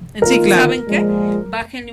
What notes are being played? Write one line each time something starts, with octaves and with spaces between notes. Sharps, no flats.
D#3 A#3 F4 A#4
A#2 F3 G#3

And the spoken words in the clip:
Entonces, claro. ¿saben qué? Bájenle